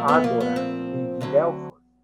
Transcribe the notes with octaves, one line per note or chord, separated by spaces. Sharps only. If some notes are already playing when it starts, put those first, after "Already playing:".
Already playing: A#2 F3 A3
B3
A#3
B3
C4
D2 D3 F#3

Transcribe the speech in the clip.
Ágora, em, Delfos.